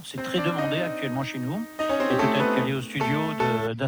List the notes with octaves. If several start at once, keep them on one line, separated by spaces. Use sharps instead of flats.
C4 C5
D4 D5
D#4 D#5
D#4 D#5
C#4 C#5
C4 C5
G4
A3 A4
B3 B4
A3 A4
A3 A4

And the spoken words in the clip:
c'est très demandé actuellement chez nous. Et peut-être qu'aller au studio d'un